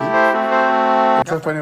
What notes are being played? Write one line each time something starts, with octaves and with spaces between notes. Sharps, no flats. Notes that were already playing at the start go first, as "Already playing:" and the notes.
Already playing: A3 E4 G4
C5
A3 C4 F#4
C5